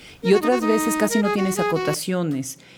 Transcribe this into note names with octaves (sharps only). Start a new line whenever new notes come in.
A#4
F#4
D#4
F#4
D#4
A#4
G#4
F#4
G#4
F#4